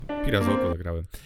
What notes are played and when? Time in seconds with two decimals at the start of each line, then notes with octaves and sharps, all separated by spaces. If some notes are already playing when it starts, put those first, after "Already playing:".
0.09 D4
0.41 A#3
0.47 C4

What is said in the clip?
Pirazy Oko zagrałem.